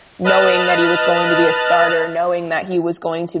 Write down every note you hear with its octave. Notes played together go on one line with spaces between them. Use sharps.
B4 D#5 A5 F6 F#6 A6